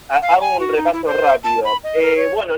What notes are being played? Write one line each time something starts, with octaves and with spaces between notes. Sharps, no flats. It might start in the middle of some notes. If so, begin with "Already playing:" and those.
F5
G#5
F#4
D#4
E4
C5
A5
B5
D#5
A#4
C#5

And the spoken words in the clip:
hago un repaso rápido. Eh, bueno,